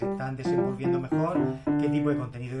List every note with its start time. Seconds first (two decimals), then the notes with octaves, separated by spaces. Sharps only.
0.02 G3
0.45 F3
0.58 G3
0.84 F3
1.11 D#3
1.35 D3
1.39 C3
1.67 D3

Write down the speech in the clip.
están desenvolviendo mejor, qué tipo de contenido